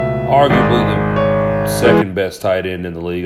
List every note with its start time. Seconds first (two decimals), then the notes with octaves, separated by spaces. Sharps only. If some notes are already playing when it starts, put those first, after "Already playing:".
Already playing: C#2 B2 A3 E5
0.50 G#1 G#2 G#3 D5
1.16 C#5
1.84 E3 G#3 B3 G#4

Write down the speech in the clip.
arguably the second best tight end in the league.